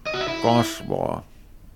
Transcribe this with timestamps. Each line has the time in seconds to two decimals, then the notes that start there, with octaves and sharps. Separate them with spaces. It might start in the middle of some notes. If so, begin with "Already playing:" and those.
0.06 D#5
0.14 F#4
0.21 E5
0.28 E4